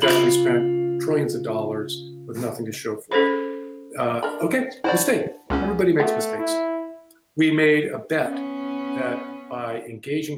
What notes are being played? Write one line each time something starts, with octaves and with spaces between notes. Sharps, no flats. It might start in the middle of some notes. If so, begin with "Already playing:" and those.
C#3 F4 B5
C#4 G#4 A4 C5 B5
D4 A#4 B5
D4 E4 F#4 C5 D5
C#2 C#3 B3 C#4
A3 B3
E4
B3 C#4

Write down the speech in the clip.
that we spent trillions of dollars with nothing to show for it. Uh, okay, mistake. Everybody makes mistakes. We made a bet that by engaging